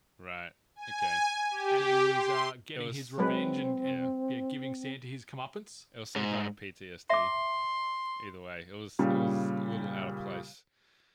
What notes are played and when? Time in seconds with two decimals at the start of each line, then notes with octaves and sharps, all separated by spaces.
0.76 G#5
1.50 G4
2.13 C6
3.18 F#3 G#3 C4 B4
6.16 G#2
7.10 E5 C6 D6
8.99 A#2 C#3 G3